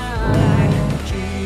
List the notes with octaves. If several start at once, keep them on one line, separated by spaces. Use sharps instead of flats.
G#1 F2 G#2 C#3 E3 G#3